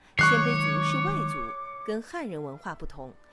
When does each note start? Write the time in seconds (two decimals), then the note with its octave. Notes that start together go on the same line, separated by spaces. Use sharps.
0.19 D#3 F#3 G#3 C#5 C#6 D6 F#6 C7